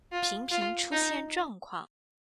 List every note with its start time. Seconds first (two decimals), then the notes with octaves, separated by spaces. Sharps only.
0.12 F4
0.51 F4
0.92 D#4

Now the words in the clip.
频频出现状况。